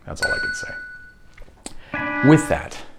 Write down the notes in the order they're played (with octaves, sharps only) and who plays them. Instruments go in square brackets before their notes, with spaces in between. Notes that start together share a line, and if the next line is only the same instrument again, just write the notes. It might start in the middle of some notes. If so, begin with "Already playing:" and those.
[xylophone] F#6
[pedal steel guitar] D4 G#5 B5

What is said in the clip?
That's all I can say. With that,